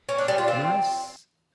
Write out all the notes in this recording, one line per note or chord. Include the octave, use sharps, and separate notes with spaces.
C#4
D4
G3
F4
C4